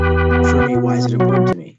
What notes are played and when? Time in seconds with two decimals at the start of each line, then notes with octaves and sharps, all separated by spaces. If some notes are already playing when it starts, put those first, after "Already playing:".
Already playing: E2 G4 B4
0.31 B3
0.75 B2
1.20 F#3 F#4
1.29 G4
1.36 F#4